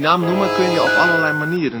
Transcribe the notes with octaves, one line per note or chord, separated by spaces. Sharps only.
G#2 E4 G#4
F#6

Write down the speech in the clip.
naam noemen kun je op allerlei manieren